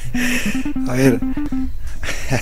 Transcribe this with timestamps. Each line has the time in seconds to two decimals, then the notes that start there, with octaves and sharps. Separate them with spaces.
0.14 B3
0.45 G#3
0.54 C4
0.65 D4
0.76 C4
1.06 C4
1.22 C4
1.37 D4
1.52 C4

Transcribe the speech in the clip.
a ver.